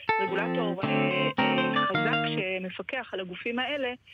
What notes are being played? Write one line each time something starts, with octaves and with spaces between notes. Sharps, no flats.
A4
F3 C4
D3 A3 C4
C5
D3 A3 C4 A#4
C5
D5
D#3 A#3 F5
F5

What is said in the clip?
רגולטור חזק שמפקח על הגופים האלה